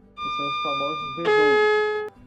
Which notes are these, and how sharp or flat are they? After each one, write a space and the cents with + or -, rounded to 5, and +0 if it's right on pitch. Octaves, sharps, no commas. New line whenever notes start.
D6 +40
G#4 +35